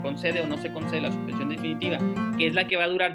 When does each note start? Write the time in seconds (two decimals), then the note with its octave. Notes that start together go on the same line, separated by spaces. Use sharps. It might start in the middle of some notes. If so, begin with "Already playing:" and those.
Already playing: A#2 F3
0.31 E4
0.50 E4
0.56 F4
0.81 A#2 F3 A#3
1.07 G3
1.32 A3
1.57 A#3
1.82 A#2 F3 D4
1.99 G3
2.16 A3
2.33 A#3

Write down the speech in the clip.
concede o no se concede la suspensión definitiva, que es la que va a durar